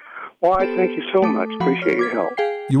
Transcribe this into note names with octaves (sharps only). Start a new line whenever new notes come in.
B3 G4 A4 C5 D7 E7
A3 A4 D6
F3 F#4 F#5 B5
C#5 F6
D6 G#6 B6
G#4 F5 G5 C7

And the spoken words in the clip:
Well, I thank you so much. Appreciate your help. You're